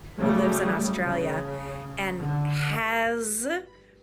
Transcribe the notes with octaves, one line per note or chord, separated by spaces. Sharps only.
C#3 F#3 G3 A3
C#3
D3